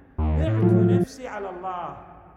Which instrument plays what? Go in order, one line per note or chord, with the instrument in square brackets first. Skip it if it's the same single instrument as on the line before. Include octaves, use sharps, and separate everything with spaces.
[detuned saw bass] D#2
A2
[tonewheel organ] F3 F#3 F4